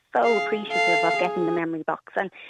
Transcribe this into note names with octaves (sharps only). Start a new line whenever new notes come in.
G#4 F5
A4 F5
G#4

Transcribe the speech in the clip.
so appreciative of getting the memory box and,